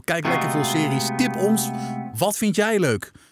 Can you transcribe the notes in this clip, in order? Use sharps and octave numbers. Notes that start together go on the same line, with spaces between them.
C3 G#3 A3 B3 F4 F#4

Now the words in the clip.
Kijk lekker veel series. Tip ons. Wat vind jij leuk?